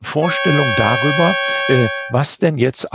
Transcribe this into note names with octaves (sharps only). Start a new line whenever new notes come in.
C#5 G5